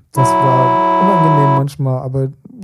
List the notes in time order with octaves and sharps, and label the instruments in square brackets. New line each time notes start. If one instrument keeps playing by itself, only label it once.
[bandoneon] F#3 E4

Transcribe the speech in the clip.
Das war unangenehm manchmal, aber